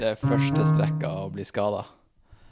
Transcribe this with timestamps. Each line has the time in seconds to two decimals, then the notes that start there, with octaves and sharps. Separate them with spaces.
0.23 C#3
0.52 D#3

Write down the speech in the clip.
Det er første strekket å bli skada.